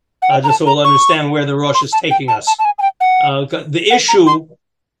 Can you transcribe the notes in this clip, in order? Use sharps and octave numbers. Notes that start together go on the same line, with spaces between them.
F#5
G5
A#5
A5
A#5
C#6
C6
A5
G5
A5
A5
A5
G#5
G#5
G5
F#5
F#5
A#5
C6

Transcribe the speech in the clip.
uh, just so we'll understand where the Rosh is taking us. Uh, the issue,